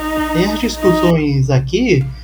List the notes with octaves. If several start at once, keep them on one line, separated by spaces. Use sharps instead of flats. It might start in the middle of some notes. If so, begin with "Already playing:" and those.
Already playing: D#4
D#4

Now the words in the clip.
tem as discussões aqui